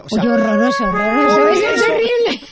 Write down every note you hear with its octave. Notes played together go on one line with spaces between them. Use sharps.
C#5
G#4
A#4